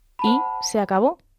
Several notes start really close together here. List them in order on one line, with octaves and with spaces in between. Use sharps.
B5 A5 F#5 C5